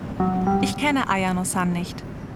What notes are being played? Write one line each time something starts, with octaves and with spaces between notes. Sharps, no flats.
F#3
G3